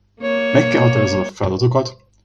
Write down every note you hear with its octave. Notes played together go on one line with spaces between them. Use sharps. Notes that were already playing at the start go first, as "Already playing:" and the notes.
A#3 C#5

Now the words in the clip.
Meg kell határoznod a feladatokat,